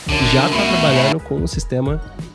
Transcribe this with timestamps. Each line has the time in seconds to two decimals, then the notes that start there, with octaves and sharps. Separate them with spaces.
0.09 F#2 D3
0.52 B2 A3
0.90 B2
0.94 A2 C#3